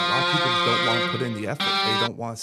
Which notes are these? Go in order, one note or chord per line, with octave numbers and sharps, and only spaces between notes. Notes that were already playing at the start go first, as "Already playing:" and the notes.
Already playing: F3
G3